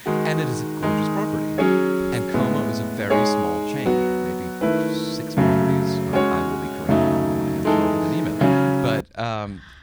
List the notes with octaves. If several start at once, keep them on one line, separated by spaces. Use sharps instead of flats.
D#3 G#3 D#4 F#4
D#3 G#3 D#4
F#3 C#4 G#4 C#5
A2 G#3 B3
G#3 D#4 G#4 C#5
F#3 B3 F#4
D#3 A3 E4 B4
F#2 C#3 F#3 A3
G#3 C#4 F#4 C#5
F#2 C#3 F#3 A3 D#4
E3 G#3 D#4 A4
C#3 F#3 C#4